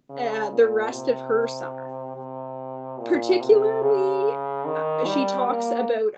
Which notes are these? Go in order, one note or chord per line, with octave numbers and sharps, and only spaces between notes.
C#3
A#2
C3
C3
A#2
C3
C#3
D#3
G3
A#3